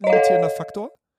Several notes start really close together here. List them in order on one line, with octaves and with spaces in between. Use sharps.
D#5 C#5 F5 A4